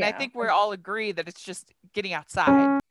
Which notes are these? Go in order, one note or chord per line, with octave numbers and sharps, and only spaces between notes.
C#4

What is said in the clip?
yeah. I think we're all agree that it's just getting outside